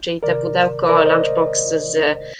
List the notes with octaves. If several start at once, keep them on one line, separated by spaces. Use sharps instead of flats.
C3 D#3 A#4 D5
A#4 D5
C5 D#5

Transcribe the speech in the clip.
czyli te pudełko, lunchbox z,